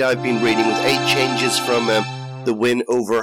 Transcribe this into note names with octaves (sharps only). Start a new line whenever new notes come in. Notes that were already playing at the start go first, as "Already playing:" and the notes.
C3 D4 F4 G5 A5 E6